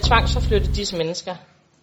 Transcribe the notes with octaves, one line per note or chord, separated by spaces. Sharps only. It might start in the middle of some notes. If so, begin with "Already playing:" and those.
F1 C2